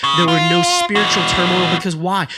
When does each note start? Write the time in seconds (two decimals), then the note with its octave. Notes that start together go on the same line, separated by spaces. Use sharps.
0.04 C#3
0.28 F4
0.96 E3 F#4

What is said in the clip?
There were no spiritual turmoil because why?